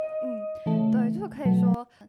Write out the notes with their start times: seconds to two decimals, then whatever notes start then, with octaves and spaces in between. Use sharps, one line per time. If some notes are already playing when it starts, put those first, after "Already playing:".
Already playing: D#5
0.66 C#3 E3 A3
1.45 B2 F#3 A3